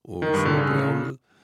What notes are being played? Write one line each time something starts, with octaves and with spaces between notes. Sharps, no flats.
D#3
G2
D3
C#3